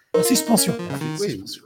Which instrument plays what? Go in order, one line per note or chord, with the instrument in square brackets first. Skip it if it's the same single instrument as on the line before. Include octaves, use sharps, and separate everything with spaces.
[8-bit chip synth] D#4 [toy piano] A#4
[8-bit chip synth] F4
D#4
D#4
C#4
A#3
F3
C#3
D#3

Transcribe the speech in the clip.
La suspension. la La su- oui, suspension.